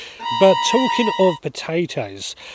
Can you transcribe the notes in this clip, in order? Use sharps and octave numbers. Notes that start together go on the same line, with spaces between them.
A#5 B5